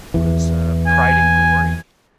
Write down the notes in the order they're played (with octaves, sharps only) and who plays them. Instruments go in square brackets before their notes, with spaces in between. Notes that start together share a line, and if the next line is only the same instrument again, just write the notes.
[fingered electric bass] E2 E3
[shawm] G#5